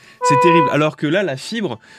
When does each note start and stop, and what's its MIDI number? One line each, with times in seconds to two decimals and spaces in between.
0.23 0.67 71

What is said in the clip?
C'est terrible. Alors que là, la fibre,